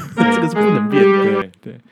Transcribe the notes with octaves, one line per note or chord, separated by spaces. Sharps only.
A#3 A#4
G#3 G#4
G3 G4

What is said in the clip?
这个是不能变的。对对，